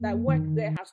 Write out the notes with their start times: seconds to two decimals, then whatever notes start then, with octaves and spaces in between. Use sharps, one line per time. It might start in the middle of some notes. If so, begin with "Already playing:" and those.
Already playing: F#2 A#3
0.28 D#3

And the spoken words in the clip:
That work there has